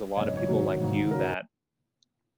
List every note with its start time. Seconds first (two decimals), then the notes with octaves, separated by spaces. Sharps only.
0.17 G#1 F#2 C#3 C#5
0.27 D#5
0.37 C#5
0.48 G#1 G#2 D#3 F#3
0.80 G#1 G#2 D#3
1.11 C#3 F#3 A#4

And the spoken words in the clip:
a lot of people like you that